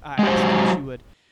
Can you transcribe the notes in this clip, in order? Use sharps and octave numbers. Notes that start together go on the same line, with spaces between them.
F#3 G#3 G4 C5